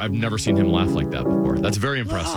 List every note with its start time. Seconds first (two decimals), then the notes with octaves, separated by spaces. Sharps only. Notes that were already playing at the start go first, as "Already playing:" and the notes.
0.07 C#3
0.47 E3 G3 C#4
0.87 C#3
1.25 E3 G3 C#4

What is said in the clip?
I've never seen him laugh like that before. That's very impressive.